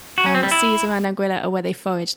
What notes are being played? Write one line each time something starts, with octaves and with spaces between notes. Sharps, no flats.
F#4
C#4
C4
G3
E4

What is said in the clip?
um, seas around Anguilla are where they forage.